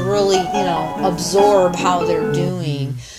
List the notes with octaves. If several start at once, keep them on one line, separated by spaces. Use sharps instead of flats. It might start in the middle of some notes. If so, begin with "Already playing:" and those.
Already playing: D5
D3 A3
D2 F#5
C#3 F#3 C#4 G#5
F#2 B5
D3 G#3
B1
A2 G#3 C#4 G#5
C#2
C#3 F#3 B3 D4
G#2 A4
G#3 B3